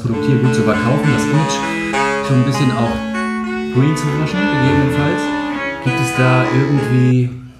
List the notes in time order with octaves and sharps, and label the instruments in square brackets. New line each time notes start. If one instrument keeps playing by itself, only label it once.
[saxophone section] D3 [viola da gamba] A3
[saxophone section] D3
D3
D3
[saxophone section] C#3 [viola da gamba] G#3
[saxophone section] E3
C#3
C#3
[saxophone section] G#3 [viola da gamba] A3
[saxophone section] C#4
F#4
F#4
[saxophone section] A3 [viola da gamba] B3
[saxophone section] D2
[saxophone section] D2 [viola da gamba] D4
[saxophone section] A3
[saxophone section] G#3 [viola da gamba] D4
[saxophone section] C#3
[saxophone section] E3 [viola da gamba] C#4
[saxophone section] B3 [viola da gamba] E4
[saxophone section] G#3 [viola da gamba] E4
[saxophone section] D2
[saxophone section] G#3 [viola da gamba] A3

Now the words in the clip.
Produkt hier gut zu verkaufen, das Image so ein bisschen auch green zu waschen, gegebenenfalls. Gibt es da irgendwie,